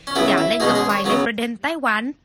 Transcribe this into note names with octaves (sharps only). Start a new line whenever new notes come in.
C#4
C#3 F#3 B3 E4
E4
B2 G#3 C#4 G#4
G#4
C#5
C#3 F#3 B3